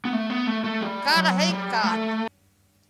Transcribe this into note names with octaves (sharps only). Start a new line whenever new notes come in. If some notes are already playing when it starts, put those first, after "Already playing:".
B3
A3
B3
A3
A3
G3
F#3
G3
A3